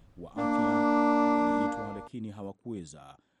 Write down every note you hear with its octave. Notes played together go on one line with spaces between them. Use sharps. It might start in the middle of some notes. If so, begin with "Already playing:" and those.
A#3 D4